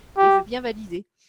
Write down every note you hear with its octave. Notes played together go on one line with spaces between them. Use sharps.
G4